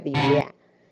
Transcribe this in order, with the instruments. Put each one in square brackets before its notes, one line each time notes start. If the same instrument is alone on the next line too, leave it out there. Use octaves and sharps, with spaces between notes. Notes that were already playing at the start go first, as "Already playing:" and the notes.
[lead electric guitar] D3
C#3